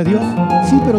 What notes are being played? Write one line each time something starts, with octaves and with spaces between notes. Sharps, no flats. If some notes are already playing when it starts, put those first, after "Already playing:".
A#2
A5
F3
G#5
E2
C3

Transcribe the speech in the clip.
a Dios. Sí, pero